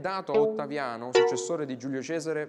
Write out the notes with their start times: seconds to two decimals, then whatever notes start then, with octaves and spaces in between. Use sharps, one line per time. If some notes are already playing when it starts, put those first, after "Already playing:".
0.34 A3
1.15 F#4 A#4 A5 B5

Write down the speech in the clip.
dato a Ottaviano, successore di Giulio Cesare,